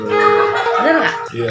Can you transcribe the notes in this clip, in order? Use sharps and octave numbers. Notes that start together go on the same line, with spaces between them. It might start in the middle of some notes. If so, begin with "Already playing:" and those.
Already playing: A#4
G#4
A#4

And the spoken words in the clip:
bener nggak Iya.